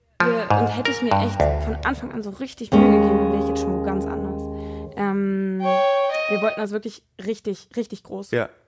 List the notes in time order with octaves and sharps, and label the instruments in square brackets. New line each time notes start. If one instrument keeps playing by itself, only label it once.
[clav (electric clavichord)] F3
G#2
A#4
G2
D2
[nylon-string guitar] D#2 G#3 C#4
[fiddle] C#5 G5
D#5